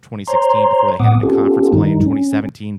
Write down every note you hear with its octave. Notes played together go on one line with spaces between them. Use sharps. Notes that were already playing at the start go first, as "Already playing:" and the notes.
C5 C#5 A#5 C6
A2 B3 F#5 D6 D#6
B3 C#4 F4 G4 A4
G2 D#3 G3 D#4
C#4